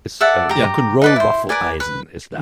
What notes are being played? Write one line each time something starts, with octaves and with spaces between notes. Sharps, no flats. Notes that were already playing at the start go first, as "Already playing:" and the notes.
A4 D5 E5 F#5
G4 A#5
D#4 B4 D5
E4 C5
A#4 B4 D5 G#5
B4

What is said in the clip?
Ist äh, Ja. Rock'n'Roll Waffeleisen ist da.